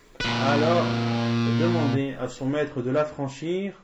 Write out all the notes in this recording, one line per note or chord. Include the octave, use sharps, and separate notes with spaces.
A#2 B4